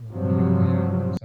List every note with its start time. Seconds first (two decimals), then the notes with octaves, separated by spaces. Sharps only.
0.12 G2 C3 F3 F#3